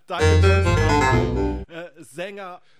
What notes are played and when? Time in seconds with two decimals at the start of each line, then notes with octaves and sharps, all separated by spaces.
0.19 F2 D#3
0.43 G3
0.65 G#1 G#2 F3
0.76 D#3
0.89 D3
1.00 C3
1.11 B1 F2 B2
1.35 G2